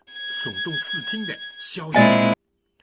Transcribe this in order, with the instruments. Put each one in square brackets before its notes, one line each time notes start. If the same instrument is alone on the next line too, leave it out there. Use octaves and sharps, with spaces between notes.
[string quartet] G#6
[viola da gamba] A#2 E4 [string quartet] G#3 C4 [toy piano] D5 D#5 G#5